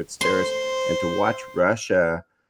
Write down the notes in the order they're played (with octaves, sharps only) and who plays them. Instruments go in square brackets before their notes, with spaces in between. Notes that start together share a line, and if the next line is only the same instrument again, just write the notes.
[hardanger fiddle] C5 [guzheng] C6